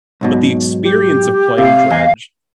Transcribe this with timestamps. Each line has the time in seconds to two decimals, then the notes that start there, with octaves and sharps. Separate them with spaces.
0.21 B1 G#2 B2
0.83 G4
1.58 C3 F5
1.90 E2 D#5 G#5